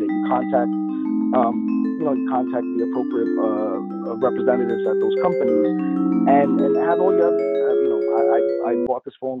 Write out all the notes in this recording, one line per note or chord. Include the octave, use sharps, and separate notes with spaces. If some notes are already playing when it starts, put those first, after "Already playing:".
Already playing: D#4
G3
G3
G3
D#4
D#4
C4
A3
A3
A3
A3
C4
A4
C4
C4
F4
C4
C4
A4
D4
F4
A4
F4
A4
G3
E4
E4
G4
E4
G3
G4
G4
G4
C5
C5
D#4
F#3
C#4
E4
A#3
C#4
E4
G#4
E5
G#4
E4
E5
C#5
G#4
F4
F4
C#5
C#5
F4
B4
B3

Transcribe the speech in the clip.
That you contact, um, you know, you contact the appropriate uh, representatives at those companies, and and have all your evidence. Have you know, I I, I bought this phone.